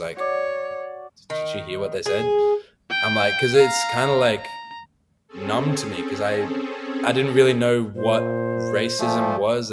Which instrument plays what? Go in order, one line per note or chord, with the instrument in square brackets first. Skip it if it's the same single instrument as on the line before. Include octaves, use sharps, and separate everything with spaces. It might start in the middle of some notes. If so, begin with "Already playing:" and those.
[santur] F#4 D5 [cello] C#5
[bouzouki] D#3
G#4
[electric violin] G5
F5 A#5
A#5
[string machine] C4 C#4 G#4 A4
[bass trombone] A#2 [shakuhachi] C5
[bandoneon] A#2 F3 A3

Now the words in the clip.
like, Did you hear what they said? I'm like, because it's kind of like numb to me because I I didn't really know what racism was.